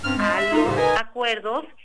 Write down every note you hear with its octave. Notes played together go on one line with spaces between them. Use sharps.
G2 C4 C#4 C5 F6
G#3
E5
D#4 F4
C2 A2 C#3 G4 A4 C5
A#4 B4 D#5 G#5